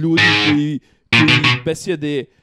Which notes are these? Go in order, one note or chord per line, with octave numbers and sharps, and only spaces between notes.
G#2
A#2
B2
B2